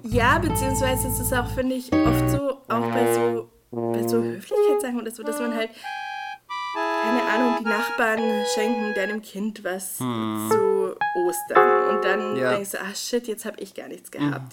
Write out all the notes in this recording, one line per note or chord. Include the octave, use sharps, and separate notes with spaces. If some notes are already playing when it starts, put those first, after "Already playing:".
A1 G2
A4
D#4 G4 C#5
B1 B2 F#3
A#2
A#2
G#4
D4
G5 G#5
B5 D6
E4 G#4 G#5 A5
A#4 G#5 F6
B4 G#5
A4
G#5
F#4 G#4 C5 C#6 E6 A6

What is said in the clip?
Ja, beziehungsweise es ist auch, finde ich, oft so, auch bei so, bei so Höflichkeitssachen oder so, dass man halt, keine Ahnung, die Nachbarn schenken deinem Kind was zu Ostern. Und dann Hm. Ja. Hm. denkst du, ah shit, jetzt habe ich gar nichts gehabt.